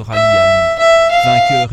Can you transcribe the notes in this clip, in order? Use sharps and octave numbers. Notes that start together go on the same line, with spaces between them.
E5
E5
F5